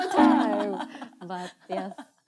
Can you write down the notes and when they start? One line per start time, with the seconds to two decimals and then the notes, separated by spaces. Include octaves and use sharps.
0.16 A#3 C4 D#4 D5